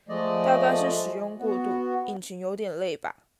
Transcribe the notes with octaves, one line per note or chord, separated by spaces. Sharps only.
F3 G#3 A3 D5 D#5
B3 F#4